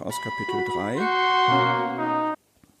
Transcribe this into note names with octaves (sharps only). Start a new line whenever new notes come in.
B5
F#4
F#4 C6 G6 C#7
B2 A#3 C#4
D#4